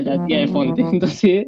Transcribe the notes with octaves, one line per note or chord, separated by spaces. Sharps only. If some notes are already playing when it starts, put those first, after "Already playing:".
Already playing: B3
F3
F#3 A#3
F#3
E3
E3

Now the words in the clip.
la tía de Fonte. Entonces,